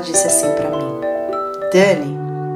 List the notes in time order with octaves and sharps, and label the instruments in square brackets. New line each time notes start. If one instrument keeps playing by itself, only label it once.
[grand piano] G4 G5 [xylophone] D5
[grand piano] E4 E5
[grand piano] A4 [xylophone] D5
[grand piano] E4 E5 [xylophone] C6
[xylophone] D5 [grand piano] G5
[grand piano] E5
[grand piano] G4 G5 [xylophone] E6
[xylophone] D5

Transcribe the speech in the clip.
disse assim para mim: Dani,